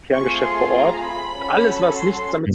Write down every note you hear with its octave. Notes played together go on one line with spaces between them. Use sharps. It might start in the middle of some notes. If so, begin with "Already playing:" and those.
A3 C4 F4 G#4 C#6
C6
A#5
B5
C#4 F#4 A4
C6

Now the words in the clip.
Kerngeschäft vor Ort. Und alles, was nichts damit mhm.